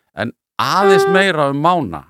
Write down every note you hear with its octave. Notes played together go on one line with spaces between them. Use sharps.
G4